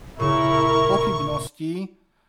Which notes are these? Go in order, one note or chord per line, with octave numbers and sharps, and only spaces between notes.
A#2 C#3 E4 A#4 C#6 E7